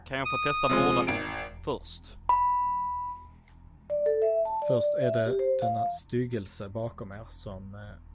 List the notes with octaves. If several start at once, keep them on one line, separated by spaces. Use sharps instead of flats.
D#6
C3 F3 G#3
G#1 D7
B5
D5
A4
E5
A5
D5
E5
G4
C5
F5